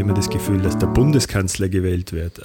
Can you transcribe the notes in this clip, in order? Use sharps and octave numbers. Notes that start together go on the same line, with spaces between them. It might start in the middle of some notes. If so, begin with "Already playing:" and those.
Already playing: A2
F#3
A4
D4
A2
F#3
E3